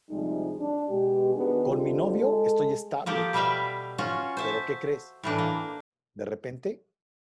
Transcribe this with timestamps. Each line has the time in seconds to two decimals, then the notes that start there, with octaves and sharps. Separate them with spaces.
0.10 D2 C3 F3 G3 G#3 D#4
0.60 D4
0.89 B2 G#3 G4
1.34 D#3 B3 D4 F#4 G#4
1.65 D3 G3 C4 D#4 F4 G4
2.19 G#3 G#4 A4
3.06 F3 A#3 G4 A4
3.33 B2 G3 B4 E5 F5 G5
3.98 C#4 F4 F#4
4.37 C5 E5 A5
5.23 A2 E3 D4
5.38 A#3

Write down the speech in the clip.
Con mi novio estoy estable. Pero ¿qué crees? De repente,